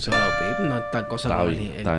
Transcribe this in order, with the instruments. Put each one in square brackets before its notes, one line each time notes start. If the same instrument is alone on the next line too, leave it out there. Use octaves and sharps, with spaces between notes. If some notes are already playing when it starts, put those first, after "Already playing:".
[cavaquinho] D5 F5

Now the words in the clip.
solo pip, no está cosa Está como bien, el, está